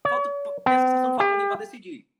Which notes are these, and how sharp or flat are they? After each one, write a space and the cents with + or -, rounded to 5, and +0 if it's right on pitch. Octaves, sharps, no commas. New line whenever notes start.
C#5 +45
C4 -40
G4 +35